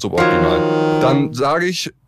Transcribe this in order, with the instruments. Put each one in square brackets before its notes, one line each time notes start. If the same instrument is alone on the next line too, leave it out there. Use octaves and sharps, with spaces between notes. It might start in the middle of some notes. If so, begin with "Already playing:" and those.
[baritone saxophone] D#3 [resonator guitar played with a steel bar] F3 F#3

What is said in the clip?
suboptimal. Dann sage ich,